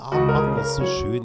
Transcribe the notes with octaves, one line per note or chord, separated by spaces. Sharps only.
C#2 F#4
A#4
G#4
C#3
A#4
F#3 C#5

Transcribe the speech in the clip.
Abend machen? Ist so schön.